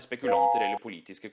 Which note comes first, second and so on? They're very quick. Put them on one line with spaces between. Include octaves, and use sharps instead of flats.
B4 F5 A#5 G#5